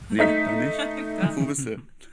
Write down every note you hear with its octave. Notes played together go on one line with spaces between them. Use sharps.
A3 D#4 B6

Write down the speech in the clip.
Nee, da nicht. Nein, da. Wo bist du?